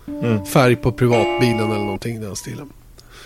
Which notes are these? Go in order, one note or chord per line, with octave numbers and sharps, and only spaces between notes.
D4
F4 D5 E5 G#5 C#7 F7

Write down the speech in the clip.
Mm. Färg på privatbilen eller någonting i den stilen.